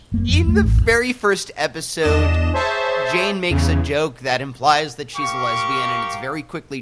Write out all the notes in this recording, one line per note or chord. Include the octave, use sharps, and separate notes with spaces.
F#1 A#3
F2
D#2 G#3 A3
A1
D1 E2
E2 D4 D#5 E7
G#4 C5 C#5 E5 A5
E2 C#3
G4 A#4 F5 C#6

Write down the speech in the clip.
in the very first episode, Jayne makes a joke that implies that she's a lesbian, and it's very quickly